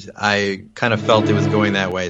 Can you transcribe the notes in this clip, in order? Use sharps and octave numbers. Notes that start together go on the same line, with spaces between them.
G#2 D3 E4